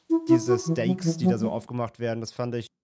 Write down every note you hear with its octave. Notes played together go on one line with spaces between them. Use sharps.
E4
E4
F#4
E3
F#3
E3
F#3
A3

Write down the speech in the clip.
diese Stakes, die da so aufgemacht werden, das fand ich